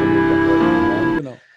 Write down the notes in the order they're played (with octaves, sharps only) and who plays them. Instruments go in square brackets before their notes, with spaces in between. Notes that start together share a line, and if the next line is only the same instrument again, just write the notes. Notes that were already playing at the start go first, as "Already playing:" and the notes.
Already playing: [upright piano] D2 C3 E3 G3 [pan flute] E4
[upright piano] G2 F3 A#3